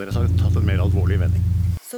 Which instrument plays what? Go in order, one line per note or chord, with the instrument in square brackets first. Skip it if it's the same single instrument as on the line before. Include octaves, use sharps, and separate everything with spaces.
[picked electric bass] A1 F2